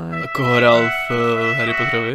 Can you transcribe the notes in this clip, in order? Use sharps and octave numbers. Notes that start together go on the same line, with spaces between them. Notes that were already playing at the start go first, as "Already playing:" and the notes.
E5
E5
F#5
E5
E5
F#4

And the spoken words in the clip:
A koho hrál v uh, Harry Potterovi?